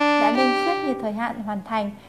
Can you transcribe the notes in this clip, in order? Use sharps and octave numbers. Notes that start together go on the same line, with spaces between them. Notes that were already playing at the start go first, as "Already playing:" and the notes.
Already playing: D4
G4